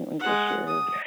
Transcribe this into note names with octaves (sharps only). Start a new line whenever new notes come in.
G#3 F#5
D#6